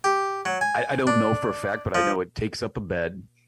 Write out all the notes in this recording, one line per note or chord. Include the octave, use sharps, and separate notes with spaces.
G4
F#3
G#5
D4
F3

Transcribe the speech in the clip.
I, I, don't know for a fact, but I know it takes up a bed.